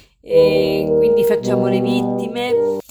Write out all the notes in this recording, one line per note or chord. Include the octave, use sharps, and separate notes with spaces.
D#2 D#3 G3 B4
A#4
B2 G3
G2 A#4